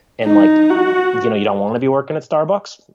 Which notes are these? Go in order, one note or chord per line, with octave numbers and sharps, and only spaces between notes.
D#4
F#4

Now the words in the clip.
and like you know you don't want to be working at Starbucks.